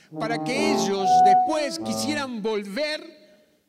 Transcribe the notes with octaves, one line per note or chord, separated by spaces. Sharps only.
D3 D#3
A2 C#3 G#3 A3 F4 G4
E2 C3 B3 F#5
E4
C2 A2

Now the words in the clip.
para que ellos después quisieran volver